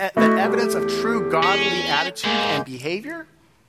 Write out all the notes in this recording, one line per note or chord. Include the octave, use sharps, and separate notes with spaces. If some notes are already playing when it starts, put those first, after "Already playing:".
A3 E4 F#4 D#5 B5
B2 G3 F#4 G4
E2
C#4
D#2 G#2 G#3 A#3 G6